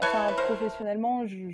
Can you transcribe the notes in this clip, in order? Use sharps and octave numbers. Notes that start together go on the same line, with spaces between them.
E3 A3 B4 C#5
B4
A#4 C5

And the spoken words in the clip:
enfin, professionnellement, je...